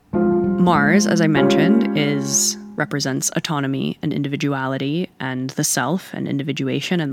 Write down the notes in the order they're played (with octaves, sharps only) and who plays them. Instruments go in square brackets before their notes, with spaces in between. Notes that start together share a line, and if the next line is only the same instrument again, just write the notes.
[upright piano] F3 C4 F4 [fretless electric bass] G#3
[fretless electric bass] G#3
G3
A#3
G#3
[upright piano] G3 C#4 F4 [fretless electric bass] G#3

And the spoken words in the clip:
Mars, as I mentioned, is represents autonomy and individuality and the self and individuation and